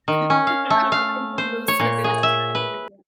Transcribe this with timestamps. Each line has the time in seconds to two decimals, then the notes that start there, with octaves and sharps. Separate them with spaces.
0.08 D#3
0.30 C#4
0.47 F5
0.70 A3
0.92 F5
1.38 C5
1.68 C#5
1.80 A#2
2.04 G#4
2.23 E5
2.55 B4